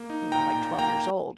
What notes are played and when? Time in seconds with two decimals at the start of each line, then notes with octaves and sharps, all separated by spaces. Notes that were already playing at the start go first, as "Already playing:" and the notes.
Already playing: A#3
0.10 D#4
0.32 A#2 G5 A#5
0.55 A#2
0.78 A#3 G5 A#5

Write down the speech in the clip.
you know, like 12 years old.